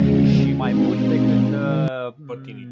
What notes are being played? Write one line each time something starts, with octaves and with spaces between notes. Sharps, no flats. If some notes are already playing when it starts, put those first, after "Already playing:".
Already playing: E2 C#3 F3 G#3 C#4
B2 G#3 C4 D#4
D#3